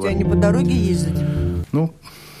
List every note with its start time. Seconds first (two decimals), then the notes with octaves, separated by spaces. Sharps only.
0.10 F2 F3
0.18 F#3
0.24 D#3 F3
0.31 F2
0.52 D3
0.73 F2
0.94 D3
1.15 D3
1.36 F2